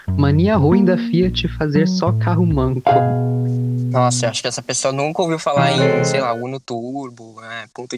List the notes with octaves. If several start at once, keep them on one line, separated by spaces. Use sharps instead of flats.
F#2
F#1
A#3
A#1
F#3
A2
C2
B2 G#4 F5
C3 E3 D#4 G4 F5
G#3 C4 A4 C#5 F#6 C7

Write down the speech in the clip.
Mania ruim da Fiat fazer só carro manco. Nossa, acho que essa pessoa nunca ouviu falar em, sei lá, Uno Turbo, né, ponto